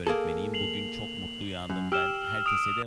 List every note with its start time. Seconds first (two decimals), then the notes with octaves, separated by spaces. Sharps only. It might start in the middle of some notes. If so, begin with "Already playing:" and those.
0.07 A#3 G#4 A4
0.54 C7 F7 F#7
1.70 F#2
1.92 G4 E6 F6 E7
2.46 D#6 D7